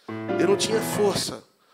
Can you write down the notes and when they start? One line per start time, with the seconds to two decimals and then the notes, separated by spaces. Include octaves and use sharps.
0.08 A2
0.28 G3 D4 F4
0.50 E1
0.71 E2 E3
0.92 A#1